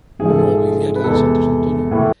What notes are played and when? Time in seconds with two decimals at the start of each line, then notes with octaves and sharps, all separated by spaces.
0.19 A1 G#2 F3 G#3 G#4
0.29 A4
0.39 G#4
0.95 B4
1.04 E2 C3 G#3 A4
1.91 A2 E3 A3